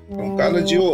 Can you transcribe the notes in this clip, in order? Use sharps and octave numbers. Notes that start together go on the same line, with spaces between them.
G3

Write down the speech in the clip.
Um cara de,